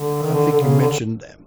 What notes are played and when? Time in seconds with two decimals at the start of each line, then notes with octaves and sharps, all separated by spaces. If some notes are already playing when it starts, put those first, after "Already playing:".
Already playing: D3
0.22 D#3
0.34 D3
0.52 D3
0.60 C#3
0.81 D3